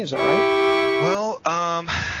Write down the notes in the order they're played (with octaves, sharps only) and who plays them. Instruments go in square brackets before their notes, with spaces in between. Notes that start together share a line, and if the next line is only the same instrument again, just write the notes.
[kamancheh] E4 C#6 [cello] G4